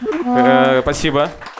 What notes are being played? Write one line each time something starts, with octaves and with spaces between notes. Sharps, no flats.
B3
A4
D#4
F4
B3